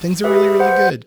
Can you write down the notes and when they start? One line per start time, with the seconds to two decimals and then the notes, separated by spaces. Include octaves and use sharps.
0.24 G4 G#4 B4 E5
0.59 C5 F#5